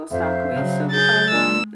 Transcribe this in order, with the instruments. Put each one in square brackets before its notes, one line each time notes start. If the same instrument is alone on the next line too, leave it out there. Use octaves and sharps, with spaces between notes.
[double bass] F2 [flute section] C5 E5 F5
[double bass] C#3 F#3
[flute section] G#4 [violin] G6 A6
[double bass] A#3 [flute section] D4 F4 D5 [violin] E6